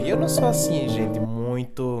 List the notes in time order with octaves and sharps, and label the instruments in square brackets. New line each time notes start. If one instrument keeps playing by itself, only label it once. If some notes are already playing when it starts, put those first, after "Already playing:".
Already playing: [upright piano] C3 D5
D#3 C5
D#3 D5
D#3
A2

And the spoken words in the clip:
E eu não sou assim, gente, muito.